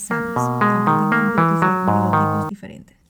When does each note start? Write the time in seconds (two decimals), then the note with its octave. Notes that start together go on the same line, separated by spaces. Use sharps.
0.11 A#3
0.36 B2
0.61 G#3
0.87 D#3
1.12 A#3
1.38 E3
1.62 F#3
1.88 G#2
2.13 D#3